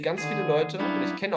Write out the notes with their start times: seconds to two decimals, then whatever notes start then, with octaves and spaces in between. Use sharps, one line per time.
0.18 D#2 D3 D#3 G#4
0.80 F#2 G3 A#3 B3 D4 E4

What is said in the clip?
ganz viele Leute oder ich kenne